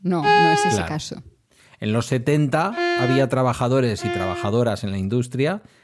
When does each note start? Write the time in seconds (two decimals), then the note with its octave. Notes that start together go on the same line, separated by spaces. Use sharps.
0.24 G#4
2.74 F4
4.00 F4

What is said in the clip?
No, no es ese caso. En los 70 había trabajadores y trabajadoras en la industria